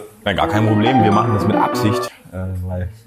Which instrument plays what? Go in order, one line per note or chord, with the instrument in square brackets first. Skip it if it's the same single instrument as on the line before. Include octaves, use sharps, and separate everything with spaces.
[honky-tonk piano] E3
D#4
D#4
G5
F3
D6
B2
F3
D4
B2
D5